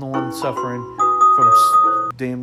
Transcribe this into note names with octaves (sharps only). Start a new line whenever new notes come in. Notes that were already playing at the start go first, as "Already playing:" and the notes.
C#4 E4 G#4 B4 C#6
B5
F#4 B4 C6
D4 F#4 B4 D#6
D#6
F4 A#4 C#5 D#6
D#6
D6
D#6
E4 A4 C5